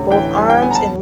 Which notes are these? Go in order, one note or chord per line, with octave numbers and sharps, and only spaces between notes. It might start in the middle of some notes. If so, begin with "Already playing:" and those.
Already playing: C3
E3 G5
G3 G#5
G5
B3 G#5
A#5
A5